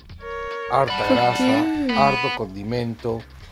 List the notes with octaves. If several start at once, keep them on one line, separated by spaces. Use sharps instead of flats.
A#4 C#5
D5 F#5 A5 B5
B3 B5